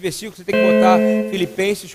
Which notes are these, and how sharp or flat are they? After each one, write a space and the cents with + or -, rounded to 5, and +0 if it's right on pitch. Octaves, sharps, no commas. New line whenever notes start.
A3 -35 C5 +0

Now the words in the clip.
versículo você tem que botar Filipenses